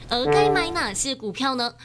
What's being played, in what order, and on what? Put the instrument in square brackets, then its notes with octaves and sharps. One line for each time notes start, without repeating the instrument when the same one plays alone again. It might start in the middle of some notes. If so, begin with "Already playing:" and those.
[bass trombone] D3